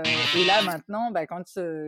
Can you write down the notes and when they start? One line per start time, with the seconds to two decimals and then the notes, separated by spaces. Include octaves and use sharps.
0.06 A#2
0.16 B2
0.27 D3
0.37 D#3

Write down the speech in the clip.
et là, maintenant, bah, quand,